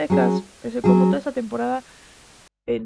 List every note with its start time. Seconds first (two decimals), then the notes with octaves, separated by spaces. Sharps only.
0.10 F#3 C#4 G#4
0.84 F#3 C#4 G#4